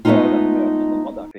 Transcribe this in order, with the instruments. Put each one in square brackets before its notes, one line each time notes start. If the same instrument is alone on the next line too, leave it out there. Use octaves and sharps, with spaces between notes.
[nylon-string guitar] G#3 A3 B3 C4 D#4 F4